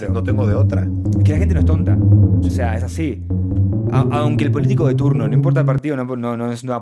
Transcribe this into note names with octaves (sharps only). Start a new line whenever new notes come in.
F#2
G#2
G2
F#2
G#2
G2
E2
F2
F#2
G#2
G2
G#2
F#2
F2
F2
F#2
G2
A2
A#2
C3
B2
A#2
A2
C3
C3
C#3
D3
C#3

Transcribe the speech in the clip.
dices, no tengo de otra. Es que la gente no es tonta. Sí. O sea, es así. A- aunque el político de turno, no importa el partido, no, no, no es nada